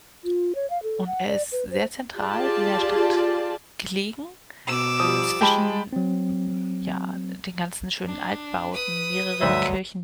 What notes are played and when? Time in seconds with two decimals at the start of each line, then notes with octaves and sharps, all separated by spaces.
0.25 F4
0.55 C#5
0.70 F5
0.83 A4
1.07 F#5
1.28 D5
1.52 B4
1.71 C5
2.15 F4 G4 G#4 D5 A5
4.68 B2 D6 E6
5.00 F3 G3 D#6
5.41 G#3 G5 A5 B5
5.93 F#3 C4
8.07 D4
8.74 B4 D#6
9.41 D2 G2 F#3 C5 E5